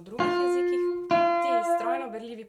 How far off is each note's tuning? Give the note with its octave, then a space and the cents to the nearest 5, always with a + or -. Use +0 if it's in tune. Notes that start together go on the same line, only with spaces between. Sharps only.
F4 +20
F4 -35